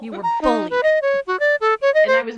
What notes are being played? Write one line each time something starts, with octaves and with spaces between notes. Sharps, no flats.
A#5
D#4
B4
D#5
C#5
F#4
D5
A4
C#5
D#5
C5